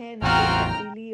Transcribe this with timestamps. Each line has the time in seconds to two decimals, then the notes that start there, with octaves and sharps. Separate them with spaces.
0.22 A1 E2 C4 F4 F#4 G5 A#5 F6